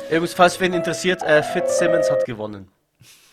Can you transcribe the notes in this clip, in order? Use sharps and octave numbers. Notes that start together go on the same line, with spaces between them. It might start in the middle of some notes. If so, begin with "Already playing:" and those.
Already playing: D#3 C#5
D#3
D#3
E3
E5
F#5
F5
F3 E5
C#5
F3 D5
D#5
E5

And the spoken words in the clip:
Übrigens, falls wen interessiert, äh, Fitzsimmons hat gewonnen.